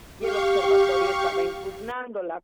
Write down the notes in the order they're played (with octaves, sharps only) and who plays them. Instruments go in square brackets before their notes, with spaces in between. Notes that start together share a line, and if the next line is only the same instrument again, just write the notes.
[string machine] G4 F5 C#6